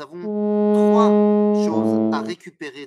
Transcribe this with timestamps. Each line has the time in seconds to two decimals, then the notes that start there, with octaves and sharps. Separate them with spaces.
0.25 G#3
1.71 A2